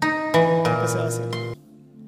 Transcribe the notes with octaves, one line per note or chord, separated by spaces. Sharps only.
D#4
E3
A#2
C6